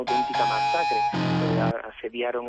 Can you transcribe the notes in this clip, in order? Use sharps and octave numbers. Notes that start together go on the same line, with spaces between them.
F5 G#5
F5 G#5
F2 C3 F3 D#4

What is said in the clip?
auténtica masacre. Eh, asediaron